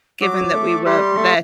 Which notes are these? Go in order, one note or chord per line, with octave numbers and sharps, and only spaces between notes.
F#3 D6
A3
G3 C6
A3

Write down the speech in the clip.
given that we were there